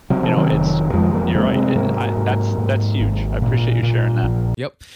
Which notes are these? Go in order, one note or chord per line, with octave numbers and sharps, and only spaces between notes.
C3 F#3
F3
D#3 F#3
F1
F2 F3 G#3
F#3 A#3
C3 G#3 C4
G#3 C4
G#2 F#3 A#3
G#2
G#2
G#1
A#2
A#2
A#1